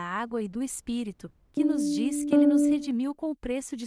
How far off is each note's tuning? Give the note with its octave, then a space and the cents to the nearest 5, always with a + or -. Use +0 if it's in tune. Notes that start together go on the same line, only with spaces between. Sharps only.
D4 -10
D4 -15